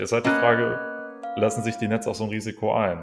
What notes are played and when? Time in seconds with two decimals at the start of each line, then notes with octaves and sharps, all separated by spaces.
0.24 A#3 B3 C#4 D#5 F#6
1.23 F5